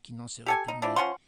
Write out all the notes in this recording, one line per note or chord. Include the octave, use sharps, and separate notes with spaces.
G4 A4 G#5
D#4
E3 F3 D4
F3 C#4 F#5 C6